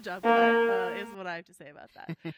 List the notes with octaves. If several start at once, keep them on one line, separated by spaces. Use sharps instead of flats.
A#3